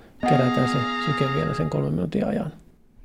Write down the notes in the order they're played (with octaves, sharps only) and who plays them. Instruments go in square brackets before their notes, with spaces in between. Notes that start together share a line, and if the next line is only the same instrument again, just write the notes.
[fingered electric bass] B3 [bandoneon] G#4 [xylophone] D#5 F#5 [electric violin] F5 A#5